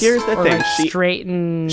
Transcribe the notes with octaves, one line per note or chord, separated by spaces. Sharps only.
E4 A4 C5
A5
G#5